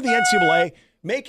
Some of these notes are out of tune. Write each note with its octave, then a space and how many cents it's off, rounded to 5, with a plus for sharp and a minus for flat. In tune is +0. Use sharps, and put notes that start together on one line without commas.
F#5 -25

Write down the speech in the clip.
the NCAA, make